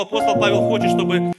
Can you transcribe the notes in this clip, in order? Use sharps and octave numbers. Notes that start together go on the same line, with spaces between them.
C#4
F5
A#2
D#5
A#3
F3 F5
F3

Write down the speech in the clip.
апостол Павел хочет, чтобы